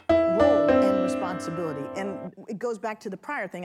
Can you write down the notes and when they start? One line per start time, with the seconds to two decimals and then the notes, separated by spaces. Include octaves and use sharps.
0.09 E4
0.40 D4
0.68 C4